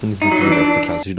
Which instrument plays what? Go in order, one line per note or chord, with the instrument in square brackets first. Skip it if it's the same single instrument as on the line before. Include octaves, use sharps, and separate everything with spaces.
[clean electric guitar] D#4
F#3
E3
D4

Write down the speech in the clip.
dann ist es natürlich aus der klassischen